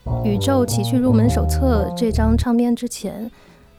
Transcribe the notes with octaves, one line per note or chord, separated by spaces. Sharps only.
A#1
G2
A#2
A2
D#2
F3
D1